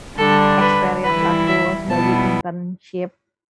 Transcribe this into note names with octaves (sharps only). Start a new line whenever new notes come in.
D3 G3 D4 A4
B4
E3 G3 E4 B4
E5
B2 G3 B3 E4 A5